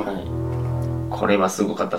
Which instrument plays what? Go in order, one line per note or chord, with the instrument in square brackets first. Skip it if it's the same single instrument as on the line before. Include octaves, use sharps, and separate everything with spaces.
[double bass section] E2 B2